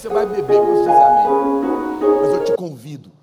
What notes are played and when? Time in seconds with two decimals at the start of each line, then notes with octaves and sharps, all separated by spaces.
0.10 G#4 B4 F#5
0.48 F4 G#4 D#5
0.86 B4 F5 G#5
1.25 C#4 G#4 B4
1.62 D#4 F#4 B4
2.01 D#4 G#4 C#5
2.39 A#4 C#5